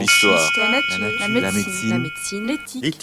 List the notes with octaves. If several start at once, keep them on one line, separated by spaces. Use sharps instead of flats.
F6 C#7 D#7 F#7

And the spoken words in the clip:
L'histoire. La nature. La La nature. médecine. La médecine. L'éthique.